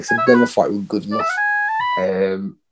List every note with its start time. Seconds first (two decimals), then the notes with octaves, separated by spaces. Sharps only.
0.09 G#5
0.18 E5
0.27 C#5
0.35 B4
1.12 D5
1.20 E5
1.29 F#5
1.37 G#5
1.68 A5
1.80 B5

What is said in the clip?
'cause I never thought he was good enough. Um,